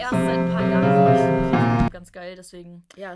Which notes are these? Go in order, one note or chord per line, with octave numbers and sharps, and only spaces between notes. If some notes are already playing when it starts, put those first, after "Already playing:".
C3 F3
C3 F#3
C#3
C3 F3
D#3
A#2 D#3